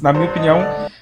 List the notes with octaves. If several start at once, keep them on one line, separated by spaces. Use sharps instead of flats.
G2 C5
D#5
D3
D5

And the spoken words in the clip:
Na minha opinião,